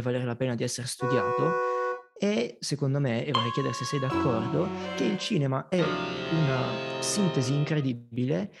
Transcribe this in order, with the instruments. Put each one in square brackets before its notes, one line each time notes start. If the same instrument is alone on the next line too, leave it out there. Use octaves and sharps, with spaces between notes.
[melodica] F#4 B4
[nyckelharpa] C#5 [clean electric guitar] C6
[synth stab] F#2 E4 E6 [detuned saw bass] F#3
[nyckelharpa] C5 D5
[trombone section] A2 C3 [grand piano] F3 F#3 D4 [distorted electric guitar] D#5 F5